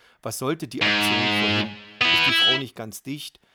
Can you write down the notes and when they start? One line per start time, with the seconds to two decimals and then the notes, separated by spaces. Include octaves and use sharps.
0.82 G#2
2.01 B3 E4
2.28 E4